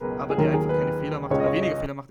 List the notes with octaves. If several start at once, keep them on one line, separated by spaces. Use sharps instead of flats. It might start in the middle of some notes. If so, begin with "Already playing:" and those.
Already playing: C#2 B2 F#3 G#4 A#4 B4
G#4
D#2 D#3 F#3 A#4
G#4
B4
C#2 C#3 G#3 C#5
D#5
C#5
D#5